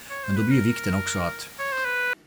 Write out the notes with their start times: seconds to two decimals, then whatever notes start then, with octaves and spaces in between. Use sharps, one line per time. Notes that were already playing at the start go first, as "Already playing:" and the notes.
0.10 C#5
0.24 C5
0.37 B4
0.50 A#4
1.59 C#5
1.72 C5
1.85 B4